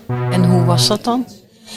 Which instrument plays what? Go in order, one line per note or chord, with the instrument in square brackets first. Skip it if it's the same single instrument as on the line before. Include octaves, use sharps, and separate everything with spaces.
[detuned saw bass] B2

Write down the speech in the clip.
En hoe was dat dan?